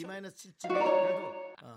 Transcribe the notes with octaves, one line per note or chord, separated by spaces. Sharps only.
F5
F#4
D5
A#5
C#5